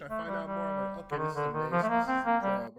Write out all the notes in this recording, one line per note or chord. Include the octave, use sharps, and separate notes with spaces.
A3
G3
G3
D3
D#3
D3
D#3
F3
A3
A#3
C4
A#3
G3